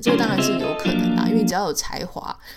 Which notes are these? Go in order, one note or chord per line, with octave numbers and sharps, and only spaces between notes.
A2 D3 F#3 C#4 G#5 C6
C#3 B3
C4 F4 G#4 C5 D#5 E5
A4 D#5
F3 F#3 A#3 D4 F4